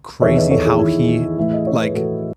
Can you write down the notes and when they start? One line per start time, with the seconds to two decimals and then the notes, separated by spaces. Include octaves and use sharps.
0.22 E2 D#3 C#5 E5
0.36 B4 D#5
0.51 A4 C#5
0.65 E4 G#4
0.79 E2 D#3 E4 G#4
1.37 A2 E3 E5
1.53 D#5
1.67 C#5
1.81 B4
1.94 A2 E3 F#4 A4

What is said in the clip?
crazy how he like